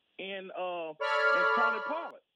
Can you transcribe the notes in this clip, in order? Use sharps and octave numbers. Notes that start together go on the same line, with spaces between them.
A4 C#5 D5 B5 F6